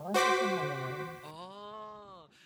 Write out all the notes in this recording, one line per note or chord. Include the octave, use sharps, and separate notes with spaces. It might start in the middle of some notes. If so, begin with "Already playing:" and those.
F#4 C5 D6 B6